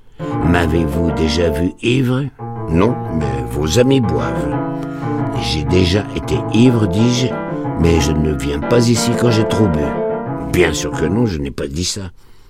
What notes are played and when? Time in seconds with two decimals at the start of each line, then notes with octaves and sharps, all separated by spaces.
0.19 D3 F3
0.30 A#2 D3
0.41 A2 C#3
0.58 A#2 D3
0.75 D3 F3
0.91 F3 A3
1.08 G3 A#3
1.23 G3 A#3
1.40 F3 A3
2.39 A#2
2.56 A2
2.71 A2
2.87 A#2
3.05 A2
3.21 A#2
4.03 A#2
4.19 E3 G3
4.35 D3 F3
4.51 C#3 E3
5.01 A#2 D3
5.17 A2 C#3
5.34 A#2
5.66 A2 C#3
6.23 A#2
6.32 A2 C#3
6.43 A#2 D3
6.54 C#3 E3
6.65 E3 G3
6.81 F3 A3
6.98 E3 G3
7.14 F3 A3
7.30 E3 G3
7.48 D3 F3
7.64 C#3 E3
7.80 A#2 D3
7.96 C#3 E3
8.62 E3 G3
8.95 G3 A#3
9.11 F3 A3
9.28 E3 G3
9.39 F3 A3
9.49 G3 A#3
9.60 G3 A#3
9.71 F3 A3
9.82 G3 A#3
9.94 F3 A3
10.09 G3 A#3
10.26 C#3 E3
10.59 D3 F3
10.76 D3 F3
10.92 C#3 E3
11.08 A#2 D3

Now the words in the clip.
M'avez-vous déjà vu ivre? Non, mais vos amis boivent. J'ai déjà été ivre, dis-je, mais je ne viens pas ici quand j'ai trop bu. Bien sûr que non, je n'ai pas dit ça.